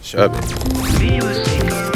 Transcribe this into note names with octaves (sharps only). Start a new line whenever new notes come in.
A#2 F4
C4
F4
A#2 G4
A4
F3 G4